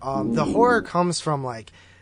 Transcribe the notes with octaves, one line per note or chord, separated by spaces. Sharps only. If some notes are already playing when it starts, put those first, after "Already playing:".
G#2
A#2
G#2
F#2
F#2